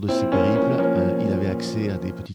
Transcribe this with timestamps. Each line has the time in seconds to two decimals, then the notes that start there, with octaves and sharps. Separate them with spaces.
0.08 A#2 C4 E4
0.25 F3
0.32 A#3 C#4
0.44 A#2
0.56 A#3 C#4
0.61 F3
0.78 F3 A#3 C#4
0.96 F3
1.14 A#2
1.31 A#2
1.48 A#2
1.65 F3
1.82 F3
2.00 F3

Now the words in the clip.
de ces périples, il avait accès à des petits